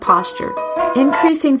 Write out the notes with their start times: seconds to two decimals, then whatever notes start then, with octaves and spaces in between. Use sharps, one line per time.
0.07 B4
0.57 D#5
0.76 E4 F4
1.12 F5 A5 B5